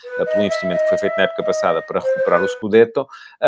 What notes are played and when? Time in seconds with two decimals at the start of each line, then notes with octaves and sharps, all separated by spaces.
0.05 B4
0.26 D#5
0.48 E5
0.71 D#5
1.03 E5
1.38 D#5
2.03 C5
2.17 C5
2.25 B4